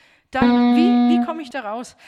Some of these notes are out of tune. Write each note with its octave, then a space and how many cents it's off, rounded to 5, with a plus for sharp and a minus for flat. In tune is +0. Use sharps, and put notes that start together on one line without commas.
B3 -35